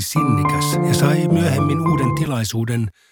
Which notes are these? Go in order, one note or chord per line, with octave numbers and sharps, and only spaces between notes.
D3 D6
D3 C6
F3
F3
G2
E3 D6
D2 C6
C6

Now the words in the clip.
sinnikäs ja sai myöhemmin uuden tilaisuuden,